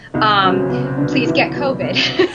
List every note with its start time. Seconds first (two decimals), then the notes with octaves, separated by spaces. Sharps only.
0.14 C2 D#3 D#4
0.42 B2 C#4
0.46 F#3 C4
0.59 C#3 C#4
0.69 C2 B3
0.83 C4
0.97 B2 D3 F#3 D4
1.11 D#3 D#4
1.25 C2 E3 E4
1.54 B2 F#3
1.81 C2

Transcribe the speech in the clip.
Um, please get COVID.